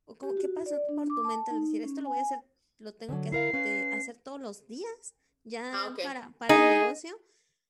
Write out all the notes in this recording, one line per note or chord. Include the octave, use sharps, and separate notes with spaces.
G4
F#4
D5
D4
D6
A5
D#4
C#4
G#5
D3 F#3
E4 A#4 F5 C7
C#4 B4 F5
D#4 G#4